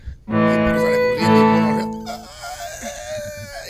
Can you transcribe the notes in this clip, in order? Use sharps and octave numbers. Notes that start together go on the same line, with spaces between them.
A2 E3 G#3
B4
A2 E3 A3 A4